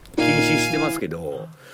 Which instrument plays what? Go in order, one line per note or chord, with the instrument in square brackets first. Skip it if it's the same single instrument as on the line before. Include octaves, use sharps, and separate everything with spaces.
[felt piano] A#2 D#4 [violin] F5 G#5
[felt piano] E3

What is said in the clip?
禁止してますけど、